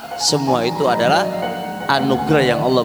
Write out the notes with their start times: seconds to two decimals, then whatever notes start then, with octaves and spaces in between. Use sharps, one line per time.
0.03 F5
0.11 F#5
0.20 G#5
0.28 D#3 A#5
0.47 A#1 G#5
0.66 F#3 A#5
0.75 B5
0.85 G#2 A#5
0.94 D#5
1.04 F#3 F5
1.13 D5
1.23 A#1 D#5
1.33 F5
1.42 A#3 F#5
1.62 G#2
1.80 G#3 F#5
1.90 F5
1.99 D2 F#5
2.09 F#5
2.18 D2 G#5
2.28 F#5
2.37 D3 B4
2.47 D5
2.56 F#3 D#5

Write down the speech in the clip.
semua itu adalah anugerah yang Allah